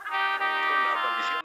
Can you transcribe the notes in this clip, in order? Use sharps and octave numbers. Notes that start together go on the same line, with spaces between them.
D#4 G4
A#2 A#3 D#4 G4
C4 F4